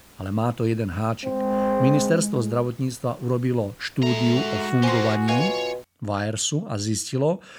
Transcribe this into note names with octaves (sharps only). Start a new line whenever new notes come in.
G#3 C4
G#3 A3 A#5
F#4
G4 G#4 A#4 C5 C6
B2 F4 C#5 G#5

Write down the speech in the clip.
Ale má to jeden háčik. Ministerstvo zdravotníctva urobilo štúdiu o fungovaní VIRSu a zistilo,